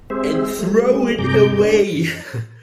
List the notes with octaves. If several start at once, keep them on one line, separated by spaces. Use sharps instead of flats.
G#3 C4 G4 G#4 C5 E5
G3 A3
G2 C3 G#4 A#5 D6 G6
G#3 B3 D4 G#4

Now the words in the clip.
and throw it away.